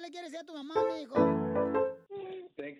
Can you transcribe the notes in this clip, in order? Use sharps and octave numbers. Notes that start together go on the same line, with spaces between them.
A4 C5
F#2 E3 A3 B4 D5
B4 D5
A4 C5